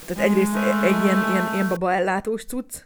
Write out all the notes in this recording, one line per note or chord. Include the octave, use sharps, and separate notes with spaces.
G#3
A3